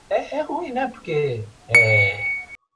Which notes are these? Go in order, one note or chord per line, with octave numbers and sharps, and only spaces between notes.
C#7